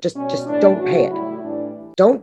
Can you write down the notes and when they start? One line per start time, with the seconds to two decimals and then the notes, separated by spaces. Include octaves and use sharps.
0.15 B2 G3 C#4
0.46 A2 E3 G3 D4
0.78 C#3 F#3 F#4
1.11 A2 G3 E4
1.43 A2 E3 G3 D4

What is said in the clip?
just just don't pay it. Don't